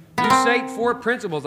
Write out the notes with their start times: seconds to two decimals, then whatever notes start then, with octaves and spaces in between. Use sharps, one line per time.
0.18 B3
0.24 A#4
0.30 C4